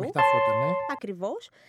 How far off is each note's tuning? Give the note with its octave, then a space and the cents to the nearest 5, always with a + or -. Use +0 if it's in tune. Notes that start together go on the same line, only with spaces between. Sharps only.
C#5 +0 A5 +0 C6 +0